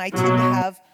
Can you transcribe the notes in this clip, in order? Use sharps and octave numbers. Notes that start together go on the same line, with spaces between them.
B2 F#3